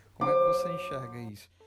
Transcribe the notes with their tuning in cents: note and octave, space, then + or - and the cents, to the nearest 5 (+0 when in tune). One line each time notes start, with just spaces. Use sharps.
F#3 -35 C5 +0 D6 +20